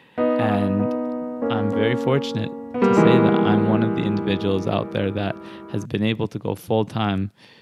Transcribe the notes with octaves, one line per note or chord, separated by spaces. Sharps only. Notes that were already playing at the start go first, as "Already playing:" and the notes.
B3 D#4
B3 D#4
A#3 C#4
A#3 C#4
B3
G3 A#3
E3 G#3